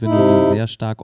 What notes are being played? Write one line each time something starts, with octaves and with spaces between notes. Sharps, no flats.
C3 D#4 E4